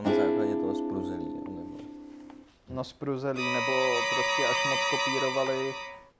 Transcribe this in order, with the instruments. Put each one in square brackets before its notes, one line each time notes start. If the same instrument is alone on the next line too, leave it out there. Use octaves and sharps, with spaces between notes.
[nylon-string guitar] C4 D4 E4 F4 G#4
[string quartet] C#5 A#5 B5 D6 D#6